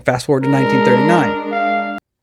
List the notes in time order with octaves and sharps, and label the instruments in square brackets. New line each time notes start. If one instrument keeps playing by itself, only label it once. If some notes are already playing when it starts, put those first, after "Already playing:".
[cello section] G#3 D4 [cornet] A#4
[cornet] F5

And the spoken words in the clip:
Fast forward to 1939.